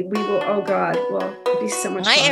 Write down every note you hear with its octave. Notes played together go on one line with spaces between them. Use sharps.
F#4
D4
D4
B3
F#3
B3
F#4